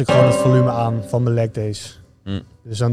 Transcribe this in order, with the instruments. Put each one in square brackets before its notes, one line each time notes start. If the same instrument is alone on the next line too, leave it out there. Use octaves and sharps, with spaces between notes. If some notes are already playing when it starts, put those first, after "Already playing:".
[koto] G3 C4 C#4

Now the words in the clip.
ik gewoon het volume aan van mijn leg days. Hm. Dus dan